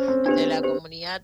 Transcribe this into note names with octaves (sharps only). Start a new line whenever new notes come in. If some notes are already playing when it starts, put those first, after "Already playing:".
Already playing: C#4 C5
C4
B3 D4 G4 C5
G4 C5